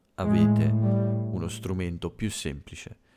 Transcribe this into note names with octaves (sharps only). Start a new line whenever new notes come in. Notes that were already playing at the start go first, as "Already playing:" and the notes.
A2 G#3
G3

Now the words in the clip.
avete uno strumento più semplice